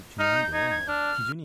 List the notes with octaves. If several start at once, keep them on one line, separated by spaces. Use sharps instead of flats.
D#4 F6
G6
D#4 G#6
G#6
D4 F6